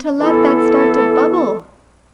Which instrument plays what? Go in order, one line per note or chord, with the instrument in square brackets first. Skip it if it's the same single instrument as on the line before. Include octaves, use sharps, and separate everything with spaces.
[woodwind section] E3 B3 E4 A4